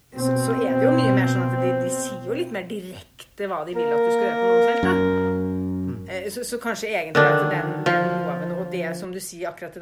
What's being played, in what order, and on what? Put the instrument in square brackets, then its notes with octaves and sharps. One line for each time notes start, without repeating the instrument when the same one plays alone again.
[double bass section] B2 C4
[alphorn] A#3 [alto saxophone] A#4
[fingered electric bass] F#2
[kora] D3 D#3 D4
F3